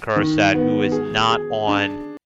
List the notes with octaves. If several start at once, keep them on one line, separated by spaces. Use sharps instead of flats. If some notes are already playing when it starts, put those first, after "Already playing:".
D#3
B3
G#4
G#4
D4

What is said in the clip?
Kjerstad, who is not on